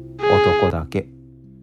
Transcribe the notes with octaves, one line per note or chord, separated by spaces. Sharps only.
G#4